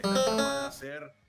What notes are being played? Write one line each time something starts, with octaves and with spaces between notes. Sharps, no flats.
G3
C4
A3
C#4